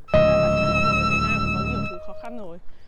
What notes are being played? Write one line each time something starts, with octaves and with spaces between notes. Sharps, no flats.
D1 C#2 F3 D#5 E6